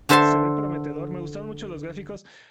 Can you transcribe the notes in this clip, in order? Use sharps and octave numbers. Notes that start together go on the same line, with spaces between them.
D3 A4 C5 E5 A5 C6